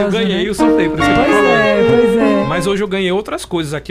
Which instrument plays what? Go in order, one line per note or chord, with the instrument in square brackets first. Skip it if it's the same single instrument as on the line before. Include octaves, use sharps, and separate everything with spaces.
[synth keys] A#3 D#4 A#4
[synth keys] G#1 C#6 A#6 [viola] D4 F5
[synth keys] G#4 [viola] C#5
[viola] A#3 A#4
[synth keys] C#4 [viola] C5